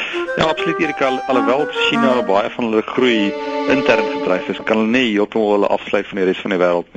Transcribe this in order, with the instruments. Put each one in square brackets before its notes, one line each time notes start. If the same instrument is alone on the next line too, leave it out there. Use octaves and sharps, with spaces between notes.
[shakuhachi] F4
C5
D#5
G4
G5
G5
C#4
B4
A#4
A#3
D#5
[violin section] C#4 D4 A4 D5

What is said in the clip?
Ja, absoluut Erika, al, alhoewel China baie van hulle groei intern gedryf is, kan hulle nie heeltemal hulle afsluit van die res van die wêreld